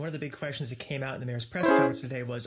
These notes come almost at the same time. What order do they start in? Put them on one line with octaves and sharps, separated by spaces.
C#5 E4 C5 C#4 G#4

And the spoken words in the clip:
One of the big questions that came out in the mayor's press conference today was